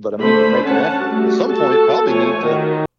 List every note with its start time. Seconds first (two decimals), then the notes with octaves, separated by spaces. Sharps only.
0.19 D3 A3 C5 B5
0.65 C#4 F#5 A5
1.06 G3 A3 F#4
1.47 F#4 A4 A5
2.07 F3 A3 C#5 G#5
2.41 D#3 F#4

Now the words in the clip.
But I mean, to make an effort at some point, probably need to